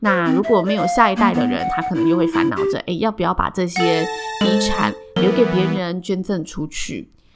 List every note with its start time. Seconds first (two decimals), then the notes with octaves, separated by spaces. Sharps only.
0.06 C5
0.25 C4
0.44 E5
0.65 D5
0.77 F5
1.16 A#3
1.34 B3
1.59 F#5
1.81 F#5
1.94 E4
2.32 E4
2.56 G4
3.76 A4 F#5 A5 A#6
4.41 G#3 A4 C5
5.16 E3 F#3 B3 A#4